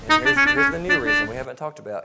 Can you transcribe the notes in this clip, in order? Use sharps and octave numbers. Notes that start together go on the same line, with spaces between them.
D#4
D4
C#4
D4
C#4
D4
D4